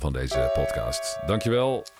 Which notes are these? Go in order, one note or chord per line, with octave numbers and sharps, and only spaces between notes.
G4 C#5 E5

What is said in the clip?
van deze podcast. Dankjewel,